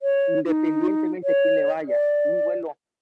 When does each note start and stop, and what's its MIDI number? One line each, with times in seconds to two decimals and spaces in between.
0.01 0.40 73
0.46 1.12 63
1.24 1.70 73
1.89 2.57 74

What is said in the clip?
independientemente a quién le vayas, un duelo